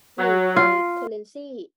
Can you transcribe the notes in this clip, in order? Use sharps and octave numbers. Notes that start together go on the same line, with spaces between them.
F#3
F4